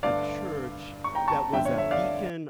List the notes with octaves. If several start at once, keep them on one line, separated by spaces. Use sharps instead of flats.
G2 D3 A3 D5 F5
C#6
G5 A#5
A5 C#6
G1 F2 D3 A3 E5 G5
C#5
C#5 E5
D5 F5